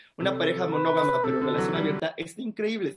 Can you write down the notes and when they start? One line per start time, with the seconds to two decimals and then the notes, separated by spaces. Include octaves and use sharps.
0.20 C3 A4
0.73 B4
1.24 C3 A4
1.41 D3
1.54 E3
1.58 F#3
1.75 G3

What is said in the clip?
una pareja monógama pero relación abierta, está increíble.